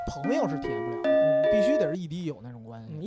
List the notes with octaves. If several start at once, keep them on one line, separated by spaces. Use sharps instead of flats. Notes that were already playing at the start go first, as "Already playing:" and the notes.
Already playing: F5
C#4
F4 G#4
C#4 D#5
F4 G#4 D#5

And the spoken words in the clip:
朋友是体验不了的，嗯。必须得是亦敌亦友那种关嗯，系。